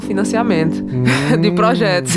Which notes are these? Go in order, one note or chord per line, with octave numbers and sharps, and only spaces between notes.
G1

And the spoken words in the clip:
financiamento hum, de projetos.